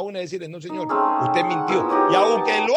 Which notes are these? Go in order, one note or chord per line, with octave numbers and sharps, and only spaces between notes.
D#4
A3 C4 C#4 G#4
F#5
F3 B3 E4 A#4
D#4 G4 C#5 D#6
A5